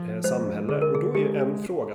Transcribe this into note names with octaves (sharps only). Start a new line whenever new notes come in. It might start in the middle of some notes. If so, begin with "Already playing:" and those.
Already playing: F3
G#3 C5
D3 G#4
A#4
G#4
G#3 G4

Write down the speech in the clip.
eh, samhälle. Och då är en fråga